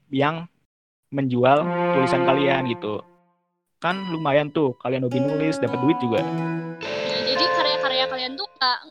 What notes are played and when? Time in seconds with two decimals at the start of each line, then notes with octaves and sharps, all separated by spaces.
1.59 F3
3.91 B5
5.11 C#4
5.28 C#4
5.67 B3
6.18 E3
6.38 B4
6.83 A4 C5 D5
7.35 F5 C6 A6